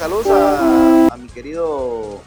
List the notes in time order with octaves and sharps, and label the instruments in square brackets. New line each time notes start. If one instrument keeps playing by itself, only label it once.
[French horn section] D4 G4
C4 E4